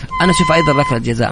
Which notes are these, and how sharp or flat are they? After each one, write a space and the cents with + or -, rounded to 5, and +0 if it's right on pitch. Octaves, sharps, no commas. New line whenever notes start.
C6 -40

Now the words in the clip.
أنا أشوفها أيضا ركلة جزاء.